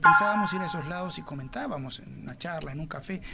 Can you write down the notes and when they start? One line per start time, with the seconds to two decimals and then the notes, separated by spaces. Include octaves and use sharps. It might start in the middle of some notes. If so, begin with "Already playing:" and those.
0.04 G#5 C6 F6